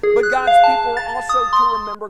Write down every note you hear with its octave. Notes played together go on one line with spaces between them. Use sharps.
G#4
F#6
F5
A5
A6
D#6
C6